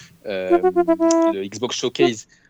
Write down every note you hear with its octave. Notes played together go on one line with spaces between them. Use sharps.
F4
F#4
F4
E4
E4
F4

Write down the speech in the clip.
le Xbox Showcase,